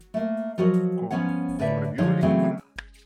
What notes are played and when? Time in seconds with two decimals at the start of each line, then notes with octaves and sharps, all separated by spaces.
0.14 A3 A#3
0.58 F3 F#3 F#4 A#4 D#5
1.11 F3 B3 C#4 C#5 F#5
1.59 A2 D3 B4 D5 E5
1.98 D3 F3 G#3 D#4 C#5
2.22 C#3 E3 F#3 A3 B3 C4